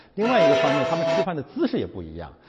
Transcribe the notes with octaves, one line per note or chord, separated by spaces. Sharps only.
F2 B2 E5
C#3 G4
B3 G#4 A#4
G#3 C5
E3
F#2 E3 C4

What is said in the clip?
另外一个方面，他们吃饭的姿势也不一样。